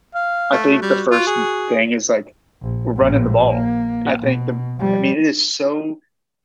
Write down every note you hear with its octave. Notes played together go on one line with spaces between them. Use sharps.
F5
A3
F#4
G3
F4 F#4
G#4
A#1
A#1 A2
A#3
B2
F3 G3